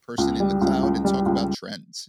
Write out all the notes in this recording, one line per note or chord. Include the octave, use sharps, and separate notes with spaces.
C#2
G3
C#2
C#2
G3
C#2